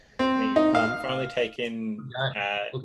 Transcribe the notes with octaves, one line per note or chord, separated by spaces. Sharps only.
C4
D#4
F5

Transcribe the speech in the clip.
And he's um, finally taken uh,